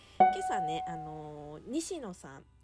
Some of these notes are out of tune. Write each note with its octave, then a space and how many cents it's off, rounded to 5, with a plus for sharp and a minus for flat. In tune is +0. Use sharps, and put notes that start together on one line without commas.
F#5 +15